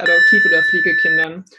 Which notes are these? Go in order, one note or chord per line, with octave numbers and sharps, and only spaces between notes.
A6